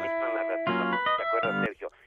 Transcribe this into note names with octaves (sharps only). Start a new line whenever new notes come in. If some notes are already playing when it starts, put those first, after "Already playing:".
Already playing: E4
F#3 A#3 C#4 F4
B4
D#5
E5
D3 G3 B3 F5